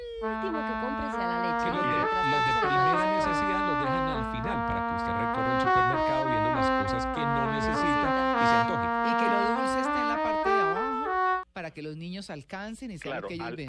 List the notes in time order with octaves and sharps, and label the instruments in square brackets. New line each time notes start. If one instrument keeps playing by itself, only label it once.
[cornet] A3
A3
A#3
D4
A4
F#4
D#4
D4
C4
A3
A#3
C4
F#4
D#4
D#4
C4
C4
A#3
A3
D4
C4
A#3
A#3
C4
D4
D#4
G4
A4
F#4